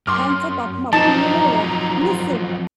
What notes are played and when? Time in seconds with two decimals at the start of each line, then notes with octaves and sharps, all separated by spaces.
0.07 F#2 C6 D6 F6
0.93 F3 F#3 C4 D#4 A5 A#5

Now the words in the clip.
kente bakmak bir mimar olarak nasıl